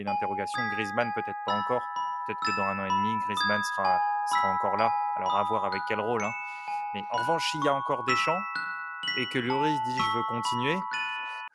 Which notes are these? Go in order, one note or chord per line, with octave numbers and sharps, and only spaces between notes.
G#5
D#6 G#6 B6
G#5
B5 E6 A6
B5
E6 A6 E7
B5
D#6 G#6
G#5
B5 E6 B6
G#5
B5 D#6
F#6
C#7 E7
G#5
B5 F#6
C#6
E6 B6 E7
F#6
B6 F#7
A5
C#6 E6 B6
B5
F#6 A6 D#7 F#7